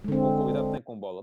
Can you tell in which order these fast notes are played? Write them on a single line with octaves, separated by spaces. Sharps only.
G#3 D3 C4